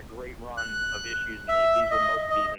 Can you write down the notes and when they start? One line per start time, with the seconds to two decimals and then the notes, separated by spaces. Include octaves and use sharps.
0.57 F#6
1.48 E5
1.91 D#5
2.30 D#5